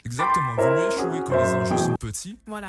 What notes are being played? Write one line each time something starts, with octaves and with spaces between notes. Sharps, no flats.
G5 B5 C6 D6 A6
C4 E4 A#4 C#5 E5
C#4 F#4 G#4
F#2 C5 E5
A1 B2 G#4 G5